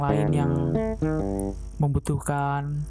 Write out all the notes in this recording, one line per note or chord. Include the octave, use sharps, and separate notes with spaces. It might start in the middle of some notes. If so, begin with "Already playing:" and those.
G#2
E2
A3
D#3
G2